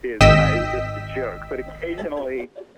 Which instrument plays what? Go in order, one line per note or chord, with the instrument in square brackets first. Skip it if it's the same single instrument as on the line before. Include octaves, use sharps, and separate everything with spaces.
[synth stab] G#1 D#5 G5 E6 B6